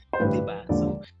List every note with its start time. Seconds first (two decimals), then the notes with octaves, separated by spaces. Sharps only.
0.13 C5
0.19 A1 G2 D3 B4
0.69 E1 D#2 D3 F3 D5